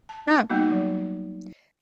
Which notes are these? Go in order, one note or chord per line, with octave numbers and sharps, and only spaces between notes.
A5
G3 A#3 B3 D#4 F#4
F#3